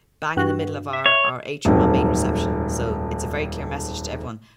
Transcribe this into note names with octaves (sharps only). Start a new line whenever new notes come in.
G2 F#4
E5
C#5
D#1 F2 G#2 F#3